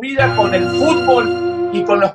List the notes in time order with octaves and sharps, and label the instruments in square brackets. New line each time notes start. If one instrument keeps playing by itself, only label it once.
[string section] F#2 B3 F6 [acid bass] A#2 [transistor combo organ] F4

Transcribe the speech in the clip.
vida con el fútbol y con los